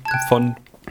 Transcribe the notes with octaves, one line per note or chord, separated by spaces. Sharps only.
G5 A5 F#6 G#6